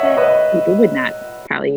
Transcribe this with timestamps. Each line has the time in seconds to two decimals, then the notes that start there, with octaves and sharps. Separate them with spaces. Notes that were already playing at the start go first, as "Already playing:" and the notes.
Already playing: C#5 D#5 E5 F#5
0.17 B4 D#5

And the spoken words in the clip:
that, people would not probably